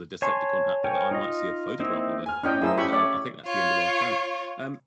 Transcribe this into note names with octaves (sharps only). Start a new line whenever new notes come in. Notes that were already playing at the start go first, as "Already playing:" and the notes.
C#5 G#5 A5 C6 C#6
A#4 C5 C#5 G5 G#5
D#4 F4 D#5
A#3 C4 D#4 E4
G#5 F6
A2 C#4 D4 D#5 G5 F6
F#2 A#3 E4 G#4 C5 E6
A3 C#4 E4 G4 B5 C#6
C#5 D5
F4 C#5